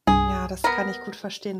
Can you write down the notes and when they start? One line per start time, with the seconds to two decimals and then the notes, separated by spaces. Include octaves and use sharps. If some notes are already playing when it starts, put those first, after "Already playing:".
0.07 C2 G2 G#4
0.64 B3 A#4